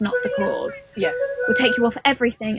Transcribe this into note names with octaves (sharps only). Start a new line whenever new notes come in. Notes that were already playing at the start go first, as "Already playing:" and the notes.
B4
C#5
B4
C#5
B4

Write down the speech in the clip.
not the cause. Yeah. We'll take you off everything